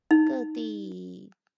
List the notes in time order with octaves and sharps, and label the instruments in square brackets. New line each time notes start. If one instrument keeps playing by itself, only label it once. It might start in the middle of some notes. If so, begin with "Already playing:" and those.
[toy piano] D#4